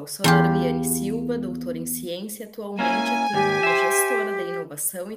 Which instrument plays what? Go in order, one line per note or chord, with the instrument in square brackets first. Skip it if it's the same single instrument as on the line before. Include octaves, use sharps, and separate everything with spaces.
[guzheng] E2 F4 G4
[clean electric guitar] A#3 C#4 E4 [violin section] G#5
[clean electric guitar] D#2 G#2 [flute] G4
[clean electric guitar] C5 E5